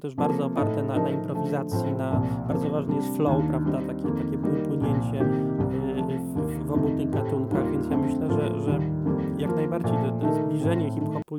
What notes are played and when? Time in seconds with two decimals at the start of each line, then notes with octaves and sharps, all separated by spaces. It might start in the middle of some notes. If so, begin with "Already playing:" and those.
0.18 C3 F3 A#3 F4 A4
0.56 A2 A3 D#4 A4 D#5
0.95 F3 A3 D#4 A#4 D#5
1.33 D3 F3 A3
1.71 A2 F3 C4 F4 C5
2.10 C2 A#2 F3
2.49 C3 F3 A#3
2.87 C3 G3 D4
3.27 D#2 D#3 A#3 D4
3.65 G3 C4 D#4
4.04 F2 D#3 A#3
4.43 D#3 G3 A#3 D#4 A#4
4.81 C2 A#2 F3
5.20 C3 D#3 A#3 D#4 G4
5.58 C2 C3 G3
5.97 C3 F3 A3
6.35 D#2 D#3 A#3
6.74 F2 C3 D#3 A3 D#4
7.13 A2 A3 C4 G4
7.51 D#2 D#3 G3 A#3 F4
7.90 F2 D3 A3 C4
8.29 A2 F3 A#3 F4 A4
8.67 D#2 D#3 G3
9.06 F2 D#3 G3 A#3
9.45 F3 A#3 F4 A#4
9.84 A#2 F3 A3
10.22 D#3 A3 D#4 A#4
10.60 A2 A3 C4
11.00 D#3 A3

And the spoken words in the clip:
też bardzo oparte na, na improwizacji, na, bardzo ważny jest flow, prawda, takie, takie płynięcie w, w obu tych gatunkach, więc ja myślę, że, że jak najbardziej to, to zbliżenie hip-hopu